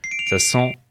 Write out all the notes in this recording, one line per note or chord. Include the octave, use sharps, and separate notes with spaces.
C7
D7
F7
D7